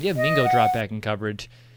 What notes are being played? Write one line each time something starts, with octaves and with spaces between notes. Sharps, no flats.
D#5
F#5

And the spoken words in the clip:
You have Mingo drop back in coverage.